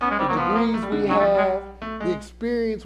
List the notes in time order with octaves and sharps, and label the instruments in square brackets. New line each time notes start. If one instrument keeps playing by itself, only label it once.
[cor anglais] B3 [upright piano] C#4
[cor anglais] G#3
[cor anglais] G3 [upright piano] C4
[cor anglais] F#3 [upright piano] A#3
[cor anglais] F3 [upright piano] B3
[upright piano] B3
A#3
A#3
A3
G3
D3
C#3
[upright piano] D3 [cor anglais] F#3
[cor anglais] A3
[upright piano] F3
[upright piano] G3 [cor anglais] G#3
[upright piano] A3
G#3